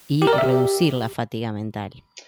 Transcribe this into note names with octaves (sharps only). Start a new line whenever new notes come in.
G4
A#4
D5
E5
G4